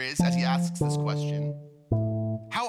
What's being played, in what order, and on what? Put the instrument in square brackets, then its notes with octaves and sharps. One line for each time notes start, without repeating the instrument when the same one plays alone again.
[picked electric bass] F3
D3
A2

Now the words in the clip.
is as he asks this question. How